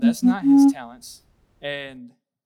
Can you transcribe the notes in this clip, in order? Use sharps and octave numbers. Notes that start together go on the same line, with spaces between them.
A#3
B3
C#4